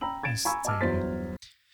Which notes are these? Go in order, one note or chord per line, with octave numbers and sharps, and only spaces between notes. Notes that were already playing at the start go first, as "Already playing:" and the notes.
G5 A#5 B5 E6 F#7
G#6 A6 D7 E7
G#5 A#5 B5 C#6 E6 G#6
D#5 G#5 A5 D6 E6 F6
G1 E2 F#3 C5 A6 B6